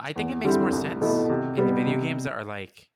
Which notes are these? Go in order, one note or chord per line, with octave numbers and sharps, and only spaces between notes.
E2
D3 G3 C4 E4
C2
B2 A3 E4
C3
G3 B3
C3